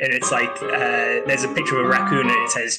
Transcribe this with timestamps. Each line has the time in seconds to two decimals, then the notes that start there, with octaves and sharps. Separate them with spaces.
0.22 G4 C#5 C6 D#6
0.62 G#4 A4 C5 C#5 D#5
1.26 G#3 C#4 A4
1.58 F4 G4
1.84 G3 F5 D6 D#6 F6
2.24 A#4 B4 C#5 D5 C#6